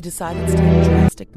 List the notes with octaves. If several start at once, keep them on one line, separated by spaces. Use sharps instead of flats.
E2 B2 G3 E5
E5